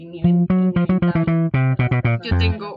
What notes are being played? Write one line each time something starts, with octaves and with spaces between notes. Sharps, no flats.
F3
F#3
F3
F#3
F3
E3
E3
C3
B2
B2
A#2
F2